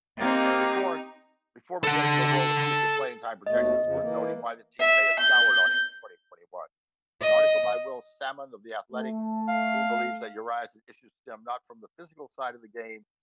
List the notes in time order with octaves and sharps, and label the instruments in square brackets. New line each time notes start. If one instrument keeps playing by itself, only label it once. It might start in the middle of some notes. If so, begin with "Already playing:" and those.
[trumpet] A#3 [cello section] C4 [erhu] D#4 [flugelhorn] G4
[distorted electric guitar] A4 F#5
[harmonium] D#2 B2 A3 [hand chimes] D#5
[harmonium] F2 C#3 F3
E3 A#3
[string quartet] E5
G6
[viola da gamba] D#5
[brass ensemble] A3
[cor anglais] F5